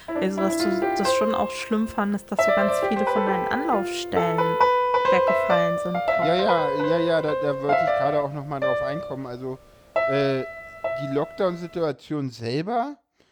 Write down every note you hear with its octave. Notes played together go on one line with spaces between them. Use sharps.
E4
D4
E4
E4
F4
G4
C5
E5
D5
C5
D5
G4
C5
B4
A4
G4
F4
A4
B4
B4
B4
C5
E5
D5
F5
E5
F5
C5
B4
C5
B4
C5
C5
F5
E5
D5
D5
E5
E5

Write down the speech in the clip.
Also, dass du das schon auch schlimm fandest, dass so ganz viele von deinen Anlaufstellen weggefallen sind, Paul. Ja, ja, ja, ja, da, da wollte ich gerade auch nochmal drauf einkommen. Also, äh, die Lockdown-Situation selber